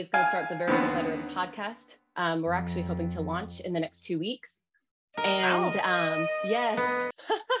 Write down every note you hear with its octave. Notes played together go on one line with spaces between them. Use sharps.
F5 G#5
D#2 D3 B3 C4
F2
A#4 D#5
B3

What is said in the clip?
is going to start the Veritable Veteran podcast. Um, we're actually hoping to launch in the next two weeks. And um, yes,